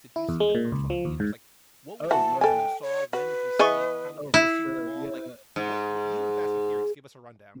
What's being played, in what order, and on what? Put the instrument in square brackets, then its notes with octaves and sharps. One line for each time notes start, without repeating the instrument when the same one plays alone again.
[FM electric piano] E4
E2
G#3
A#2
C#2
F3
D#2
G#2
[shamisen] E3 F#4 [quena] A5
[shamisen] A4 G#5 [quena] G5
[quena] C#5
[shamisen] F#4 [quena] B4
[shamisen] E3 G#4 [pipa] B3 D#5 C#6
[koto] E4
[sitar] G#2